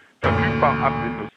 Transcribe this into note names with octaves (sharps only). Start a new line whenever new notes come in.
A1 D2 A#2